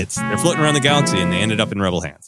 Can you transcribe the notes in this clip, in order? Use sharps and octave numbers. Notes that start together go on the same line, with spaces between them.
C3 D#3 F#3 A3 C#4
F#4
C#3 F3 A#3 D#4 E4 G#4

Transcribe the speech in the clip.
it's they're floating around the galaxy and they ended up in rebel hands.